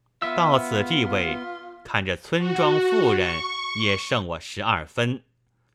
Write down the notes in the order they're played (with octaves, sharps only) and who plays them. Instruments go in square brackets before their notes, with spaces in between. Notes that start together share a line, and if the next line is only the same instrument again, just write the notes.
[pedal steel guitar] B3 E5 E6 [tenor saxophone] F4
[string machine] F#4
C#6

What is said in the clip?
到此地位，看着村庄妇人也胜我十二分。